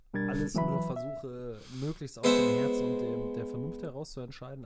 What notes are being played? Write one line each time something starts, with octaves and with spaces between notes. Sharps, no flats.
B2 G3 D4 A#4 G#6 A6
E3 F#3 B4 E5 B5
E5
G#3 B3 C5 E5 F#5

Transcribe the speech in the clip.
alles nur versuche, möglichst aus dem Herzen und dem, der Vernunft heraus zu entscheiden.